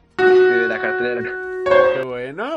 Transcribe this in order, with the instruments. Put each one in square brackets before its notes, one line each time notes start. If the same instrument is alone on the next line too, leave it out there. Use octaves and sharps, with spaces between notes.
[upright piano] F#4
C#5
C5